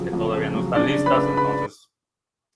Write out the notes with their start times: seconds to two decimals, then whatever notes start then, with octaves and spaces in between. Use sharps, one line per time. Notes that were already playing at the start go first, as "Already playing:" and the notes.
Already playing: F2 C#3 F#3 F#4
0.13 F2
0.34 C#3
0.55 F#3
0.75 C#3 D4 D5
0.97 C#3
1.06 B4 B5
1.17 C#3
1.37 C#3 B4 B5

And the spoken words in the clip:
que todavía no están listas. Entonces,